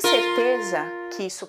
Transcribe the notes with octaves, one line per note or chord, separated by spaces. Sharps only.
F4 A#4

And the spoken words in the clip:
certeza que isso